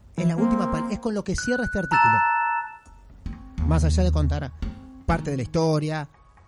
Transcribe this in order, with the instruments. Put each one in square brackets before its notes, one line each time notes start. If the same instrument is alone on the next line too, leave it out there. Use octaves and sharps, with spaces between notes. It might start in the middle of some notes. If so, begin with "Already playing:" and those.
[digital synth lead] E3
[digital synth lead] A#3 [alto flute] C4
[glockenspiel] F#6
A5 A#5 E6 F#6 A6 E7
[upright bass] C4
D#2
C4
D#3